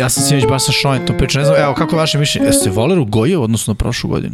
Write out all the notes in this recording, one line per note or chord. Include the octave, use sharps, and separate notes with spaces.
C#3
A4
F3
C#5
F#5
D#4
D#5
C#4
F#4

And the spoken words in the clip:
Ja sam sinoć baš sa Šonetom pričao, ne znam, evo, kako je vaše mišljenje? Jeste se Voler ugojio odnosno prošlu godinu?